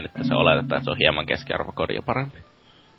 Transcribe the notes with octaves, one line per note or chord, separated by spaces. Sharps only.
C#3 E3 A#3 B3 C#4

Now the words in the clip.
nyt se oletetaan, että se on hieman keskiarvokodia parempi.